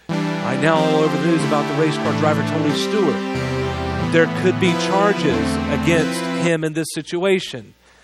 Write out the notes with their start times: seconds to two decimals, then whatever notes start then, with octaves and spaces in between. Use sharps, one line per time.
0.09 E3 G3 D4
0.74 F3 C4 G4 C5
1.39 D3 A3 E4 G4
2.04 A2 E3 A3 D4
2.69 G3 C4 G4
3.34 E2 C3 G3 C4 G4
3.99 A2 E3 B3
4.64 F3 B3 E4 B4
5.30 E2 D3 A3 C4
5.95 F3 C4 E4 B4